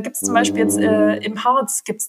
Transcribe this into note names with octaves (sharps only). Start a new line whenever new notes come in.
G2
G#2
G2
G#2
G2
G#2
G2
G#2